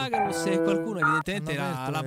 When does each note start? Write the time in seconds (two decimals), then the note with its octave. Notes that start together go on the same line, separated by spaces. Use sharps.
0.14 G5
0.25 E3 B4
1.02 A#5 D6 D#6 F6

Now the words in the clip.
l'Agarus e qualcuno, evidentemente, l'ha, l'ha eh.